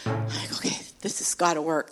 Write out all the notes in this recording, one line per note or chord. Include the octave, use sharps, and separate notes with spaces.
A2 C#3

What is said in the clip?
I'm like, okay, this has got to work.